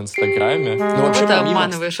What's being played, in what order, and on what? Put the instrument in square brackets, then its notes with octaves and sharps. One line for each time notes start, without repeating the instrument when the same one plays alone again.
[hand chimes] G4 C7 D7
[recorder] G#3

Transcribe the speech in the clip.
инстаграме. Но вообще ты помимо... обманываешь?